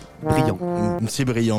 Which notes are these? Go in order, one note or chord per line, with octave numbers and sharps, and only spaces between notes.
D#3
F3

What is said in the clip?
brillant. C'est brillant.